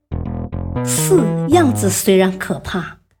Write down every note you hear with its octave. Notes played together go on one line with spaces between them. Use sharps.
E1
E1
F1
B2
D#3
E3
G#2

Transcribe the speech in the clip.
四样子虽然可怕，